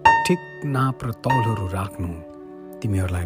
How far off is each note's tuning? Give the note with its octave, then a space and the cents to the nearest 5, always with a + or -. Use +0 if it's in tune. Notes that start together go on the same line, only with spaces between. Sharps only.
A#5 -35
A#5 -20